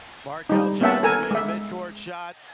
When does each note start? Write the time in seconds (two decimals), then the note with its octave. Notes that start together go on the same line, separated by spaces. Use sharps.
0.50 G3 D#4
0.81 A#3 B3 C#4 E5 F#5 A5
1.03 A4 A#4 G#5
1.31 G#3 E5